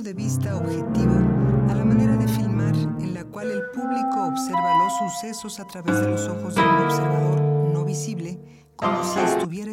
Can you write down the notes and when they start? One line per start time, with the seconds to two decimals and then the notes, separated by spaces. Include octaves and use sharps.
0.15 G2 C3
0.47 E3 A#3
0.85 C#2 C3 D#3 F3 F#3 A3
1.35 C2 A2 C#3 G3 G#3
1.81 A#2 C#3 A3
2.49 A#1 D#3
3.41 B4
3.73 C4
4.53 F5 B5
5.88 G#2
6.56 D3 A#3 E4 D#5
8.82 B1 F3 D#5 C6 D6
9.16 F3 A3 C4 D#4 F#4 G#4